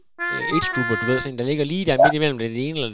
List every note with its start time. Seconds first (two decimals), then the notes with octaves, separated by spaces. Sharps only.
0.19 F4
0.40 A#4
0.51 G#4
0.62 F#4
0.73 F4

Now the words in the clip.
øh, age grouper, du ved, sådan, der ligger lige der midt imellem det, ene eller